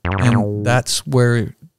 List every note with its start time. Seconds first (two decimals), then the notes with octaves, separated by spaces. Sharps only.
0.05 F2
0.11 G2
0.18 F#2
0.25 A2
0.32 G#2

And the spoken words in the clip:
and that's where